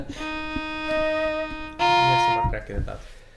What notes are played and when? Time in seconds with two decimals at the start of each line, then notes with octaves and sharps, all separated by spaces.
0.17 D#4
0.88 D#5
1.79 F4 A#5